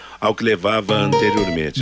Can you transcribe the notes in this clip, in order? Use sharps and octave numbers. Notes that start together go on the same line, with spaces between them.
C#3
A#4
E5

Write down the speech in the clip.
ao que levava anteriormente.